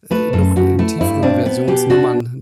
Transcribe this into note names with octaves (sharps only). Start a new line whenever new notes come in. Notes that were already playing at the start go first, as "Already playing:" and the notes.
A3 B4
F#2 A4
F#2 F#4
A3 E4
G2 E4
C4 D4
B3
B2 G4
D4 F#4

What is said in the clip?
noch in tieferen Versionsnummern.